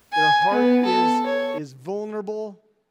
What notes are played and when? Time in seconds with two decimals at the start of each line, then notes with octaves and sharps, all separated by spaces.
0.13 G#5
0.51 B3
0.85 A4
1.26 C#5